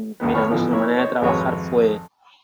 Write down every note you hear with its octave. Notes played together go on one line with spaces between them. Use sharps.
B1 E2 D#3 B3
G#1 A2 C#5 B5 F6
G#2 B2 D3 E3 F3 B3
A#3 E4 C#5
C5 C#5 D#5
G#1 F2 G#3 F#4 B4 C#5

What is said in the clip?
Mira, nuestra manera de trabajar fue